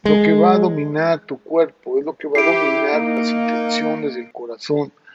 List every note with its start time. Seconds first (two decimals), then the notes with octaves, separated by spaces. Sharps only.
0.05 G#3
2.35 E4 G4 C7 D7
2.93 A#3 D#4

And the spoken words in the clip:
lo que va a dominar tu cuerpo, es lo que va a dominar las intenciones del corazón,